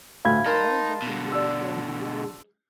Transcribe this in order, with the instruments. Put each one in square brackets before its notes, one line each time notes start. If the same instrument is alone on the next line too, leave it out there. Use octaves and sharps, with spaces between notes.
[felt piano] D2 A2 [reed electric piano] F5 B5 G#6
[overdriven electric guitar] D#4 [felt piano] A#4 [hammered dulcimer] A5 C6
[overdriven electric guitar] B2 D3
[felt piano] D5 E6